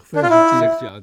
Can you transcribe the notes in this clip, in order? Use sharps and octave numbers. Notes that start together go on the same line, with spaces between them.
D4
F4
E4